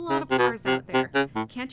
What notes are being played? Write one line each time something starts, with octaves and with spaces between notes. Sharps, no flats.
C#3
C3
B2
C3
C3
C#3
A2